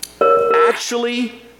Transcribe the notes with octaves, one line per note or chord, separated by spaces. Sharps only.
A#4 C#5
A#4